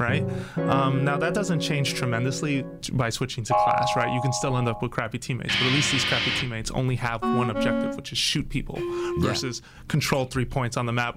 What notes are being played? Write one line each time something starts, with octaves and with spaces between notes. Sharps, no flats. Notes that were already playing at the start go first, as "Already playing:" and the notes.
G#2 C3 F#3
E3 F3 C#4 F#4 B4 C#5
D#5 F#5 G#5 C6 C#6
G2 F3
A#3 F#4
A#3 C#4
F4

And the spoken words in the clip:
Right. Um, now that doesn't change tremendously by switching to Clash. Right. You can still end up with crappy teammates, but at least these crappy teammates only have one objective, which is shoot people, versus control three points on the map.